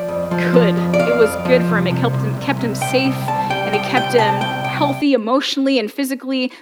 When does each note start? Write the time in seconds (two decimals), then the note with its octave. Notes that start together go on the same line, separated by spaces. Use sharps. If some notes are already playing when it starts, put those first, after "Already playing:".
Already playing: F3 D5
0.08 F2
0.31 F3
0.54 F3
0.77 F2
0.94 D5
1.00 F2 F5
1.22 F2
1.45 F3
1.68 C2
1.90 C3
2.13 C2
2.37 C2
2.59 C3
2.82 C2 G5
3.05 C2
3.28 C2 A5
3.50 G3 G5
3.73 C2 G5
3.96 C2 G5
4.18 C2 A5
4.41 C2 G5
4.64 C2 G5